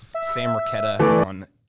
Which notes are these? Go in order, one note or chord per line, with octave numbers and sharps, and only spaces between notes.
E5
E3 A3 D5